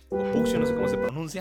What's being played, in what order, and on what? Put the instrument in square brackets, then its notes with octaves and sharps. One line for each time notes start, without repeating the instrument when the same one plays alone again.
[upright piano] G3 [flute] B4
[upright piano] A#3
A#3
G3